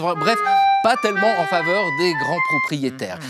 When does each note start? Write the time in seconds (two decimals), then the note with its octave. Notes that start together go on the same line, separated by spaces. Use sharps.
0.16 G#4
0.46 G5
0.96 D6
1.16 G4
1.60 B5
2.14 A5
2.37 C6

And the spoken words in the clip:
Enfin, bref, pas tellement en faveur des grands propriétaires.